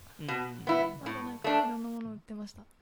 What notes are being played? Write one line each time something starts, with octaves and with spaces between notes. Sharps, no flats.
B2
B3 E4
A2
A3 D4